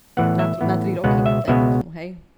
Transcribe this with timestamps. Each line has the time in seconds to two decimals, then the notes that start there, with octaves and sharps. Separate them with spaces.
0.17 A2 E3 B3 F#5
0.39 E5
0.61 A2 E3 B3
1.04 C#2 B2 G#3 B3 F#5
1.26 E5
1.48 C#2 B2 G#3 B3 E5